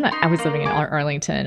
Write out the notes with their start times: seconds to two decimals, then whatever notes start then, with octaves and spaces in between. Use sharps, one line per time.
0.12 D#4 C6
0.38 A#3
0.65 G#4 D6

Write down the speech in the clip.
not. I was living in Arlington.